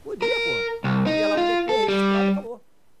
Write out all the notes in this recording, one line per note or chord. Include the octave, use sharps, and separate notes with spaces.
A#4
C2
D#4
F4
A4
G3